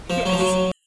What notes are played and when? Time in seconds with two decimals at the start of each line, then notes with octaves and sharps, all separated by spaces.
0.10 F3
0.26 F#3
0.33 F3
0.39 F#3